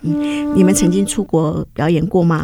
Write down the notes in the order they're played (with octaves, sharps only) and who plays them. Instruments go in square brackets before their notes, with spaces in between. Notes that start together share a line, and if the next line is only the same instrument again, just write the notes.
[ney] D4